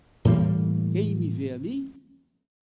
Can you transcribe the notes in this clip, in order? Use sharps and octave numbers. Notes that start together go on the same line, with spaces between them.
A2 E3 G3 A#3